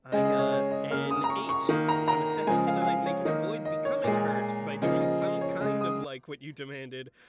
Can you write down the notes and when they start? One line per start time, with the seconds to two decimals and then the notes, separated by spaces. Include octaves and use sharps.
0.12 C#3 G#3 D#5
0.25 D#5
0.39 C#5
0.52 C#5
0.71 D#5
0.91 C#3 A#3 F6
1.11 D#6
1.24 A#5
1.30 C#6
1.49 C#6
1.69 D#3 A#3
1.89 A#5
2.08 A#5
2.47 C#3 F3 G#3 G#5
2.67 F5
2.82 G#5
2.86 F5
3.06 C#5
3.25 D#3 A#3 D#5
3.65 D#5
3.85 C#5
4.04 A#2 G#3
4.82 C#3 F3 A#3 D#5
5.02 D#5
5.21 D#5
5.41 C#5
5.61 C#3 G#3 D#5
5.81 D#6